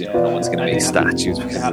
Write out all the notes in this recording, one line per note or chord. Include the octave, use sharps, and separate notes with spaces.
B2 B3 F4 B4 D5
B2 B3 F4 B4 D5
F2 C3 F3 B3 D#4
F2 C3 F3 B3 D#4
C2 B2 B3